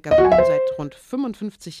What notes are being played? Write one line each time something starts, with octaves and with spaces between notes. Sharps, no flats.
D#5
F#4
G#5
E5
C5